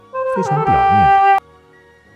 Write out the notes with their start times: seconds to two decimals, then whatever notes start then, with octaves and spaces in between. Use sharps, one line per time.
0.14 C5
0.25 C5
0.36 A#4
0.47 G4
0.57 A4
0.66 G4